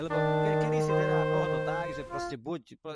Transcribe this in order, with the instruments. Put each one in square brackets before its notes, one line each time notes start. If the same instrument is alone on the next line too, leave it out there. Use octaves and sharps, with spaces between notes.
[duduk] D#3 [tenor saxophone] D4
[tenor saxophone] C5
[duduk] F4